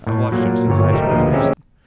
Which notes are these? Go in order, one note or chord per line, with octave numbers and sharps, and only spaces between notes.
A2
A#2 F#3 A#3
G1 A#2 C#5
G3 A3 D#4 G4 A#4 C5
D2 A#2 F3 B4 D#5
G#3 C4 C#4 G4 C5 E5